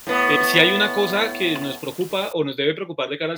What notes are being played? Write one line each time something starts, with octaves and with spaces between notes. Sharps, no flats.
A2 B3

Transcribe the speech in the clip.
eh, si hay una cosa que nos preocupa o nos debe preocupar de cara al